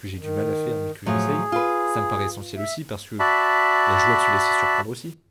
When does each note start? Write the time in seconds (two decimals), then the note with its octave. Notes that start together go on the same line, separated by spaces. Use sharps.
0.19 D#3
1.06 A2 F3 F#3 G#4
1.52 F4 B4
2.57 E5
3.19 F#4 D5 E5 A5 B5